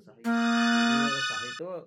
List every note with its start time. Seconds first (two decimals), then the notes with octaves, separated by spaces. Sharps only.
0.25 A#3 D#6 F#6 A6